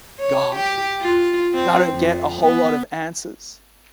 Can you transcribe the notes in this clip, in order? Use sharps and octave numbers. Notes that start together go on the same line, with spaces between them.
C#5
G4
F4
C4
F2
B3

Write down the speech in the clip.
God? And I don't get a whole lot of answers.